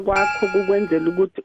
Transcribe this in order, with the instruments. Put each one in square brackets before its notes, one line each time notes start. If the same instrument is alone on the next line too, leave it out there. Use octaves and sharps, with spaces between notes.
[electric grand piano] G#5 F6 D7 E7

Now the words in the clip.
kwakho kukwenzela ukuthi